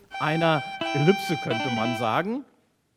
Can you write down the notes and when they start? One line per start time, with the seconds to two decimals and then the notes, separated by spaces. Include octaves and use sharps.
0.12 G5
0.81 E4 G5
1.51 E4 G5
1.60 D4
1.68 B3
1.76 A3
1.85 E4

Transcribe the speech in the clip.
einer Ellipse, könnte man sagen.